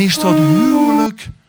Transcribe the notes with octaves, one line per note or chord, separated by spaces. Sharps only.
D#4
D4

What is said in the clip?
is tot huwelijk